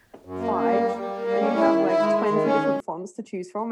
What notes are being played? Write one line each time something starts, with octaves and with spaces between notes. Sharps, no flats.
F#2
A#3
A#3
G3
G3
G3
A#3
G3
C#4
E4
D#3
E4
G#3
G#3
D#3
C#4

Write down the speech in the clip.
five and you have like 20 different fonts to choose from.